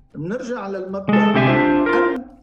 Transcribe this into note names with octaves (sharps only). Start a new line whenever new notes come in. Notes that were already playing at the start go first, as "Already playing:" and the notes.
G#3 A4
C2 D3 C4 G4 E5 G#5
D4 F4 C5 E5
F4 A#4